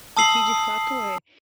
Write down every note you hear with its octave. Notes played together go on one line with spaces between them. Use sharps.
A5 D#6 E6 C7 F#7